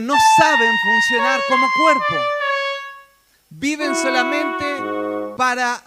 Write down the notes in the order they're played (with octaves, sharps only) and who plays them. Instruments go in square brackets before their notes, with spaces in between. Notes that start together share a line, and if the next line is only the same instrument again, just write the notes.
[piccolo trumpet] A5
A#5
A#5
C#5
C6
D5
C#5
[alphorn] E4 [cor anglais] F#4
[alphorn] G#2